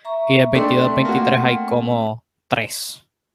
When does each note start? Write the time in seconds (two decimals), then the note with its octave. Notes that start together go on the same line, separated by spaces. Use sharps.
0.05 E5 A#5 C#6
0.55 A3 C4 D4 G5 C6
1.05 A#3 F#4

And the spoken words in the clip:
y el 22-23 hay como tres,